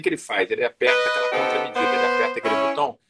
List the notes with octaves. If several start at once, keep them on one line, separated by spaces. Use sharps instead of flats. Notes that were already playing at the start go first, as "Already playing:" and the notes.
B4 D#5
B3 C4 D#4 G4 A4
B3 C5
C#4 E4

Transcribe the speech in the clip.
que ele faz? Ele aperta aquela contramedida, ele aperta aquele botão,